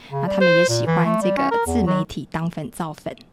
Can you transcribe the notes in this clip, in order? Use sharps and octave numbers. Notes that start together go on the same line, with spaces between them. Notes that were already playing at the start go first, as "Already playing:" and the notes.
C#3
G3
C5
A#2
E3
A3
G3
C#4
A#4
E2
F#3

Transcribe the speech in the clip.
那他们也喜欢这个自媒体当粉造粉，